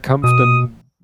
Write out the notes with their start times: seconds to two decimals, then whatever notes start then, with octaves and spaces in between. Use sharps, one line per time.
0.24 B2 D#6